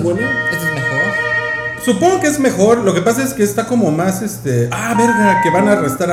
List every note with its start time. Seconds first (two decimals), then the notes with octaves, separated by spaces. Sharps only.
0.18 A#4 D#5
4.83 F6
4.95 A#5
5.08 G6
5.25 A#5
5.37 B6
5.59 C4
5.77 E6